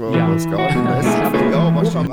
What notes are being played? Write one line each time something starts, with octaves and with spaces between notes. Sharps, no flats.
E3
F#4
B2
G#2 D#3 A3 E4 G#4
G#3 A#3 F4 G#4 B4 C#5
E3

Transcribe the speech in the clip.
der ja. es gar nicht lässig findet? Ja, wahrscheinlich.